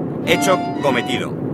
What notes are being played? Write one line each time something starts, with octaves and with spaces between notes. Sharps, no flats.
D4 F5
F#4 B5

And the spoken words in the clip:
hecho cometido.